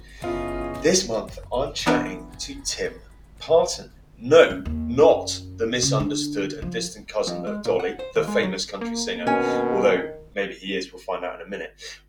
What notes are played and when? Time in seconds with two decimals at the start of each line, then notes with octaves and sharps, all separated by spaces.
0.24 C#3 B3 E4 F4 D#5
1.86 E3 B3 D4 A#4 B4
4.50 F#2
4.65 D#2
5.00 F#2
5.83 C#3
6.00 D3
6.62 F3
7.27 F2
7.47 G#3
7.65 A#2
7.80 F#5
7.99 C5
8.16 D#2
8.28 G#3
8.43 F#3
8.81 A#3
9.27 B2 D#3 C#4 G#5